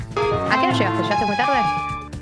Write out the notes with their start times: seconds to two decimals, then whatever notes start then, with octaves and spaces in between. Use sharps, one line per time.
0.17 A#3 G#4
0.31 F#2 D#5
0.51 C4 C5
0.70 A2 F4
1.11 G#5
1.44 D6